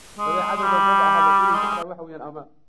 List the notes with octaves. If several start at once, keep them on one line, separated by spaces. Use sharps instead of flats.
G#3
G#3
G3
G#3